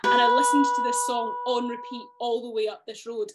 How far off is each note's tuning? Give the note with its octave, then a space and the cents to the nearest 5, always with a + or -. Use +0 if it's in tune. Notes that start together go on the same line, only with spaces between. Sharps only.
B4 -15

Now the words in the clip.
And I listened to this song on repeat all the way up this road.